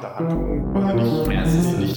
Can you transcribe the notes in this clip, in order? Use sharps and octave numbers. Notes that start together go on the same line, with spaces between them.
E3
G1
C2
G3
A#2
D#3
G1
E3
F3
G2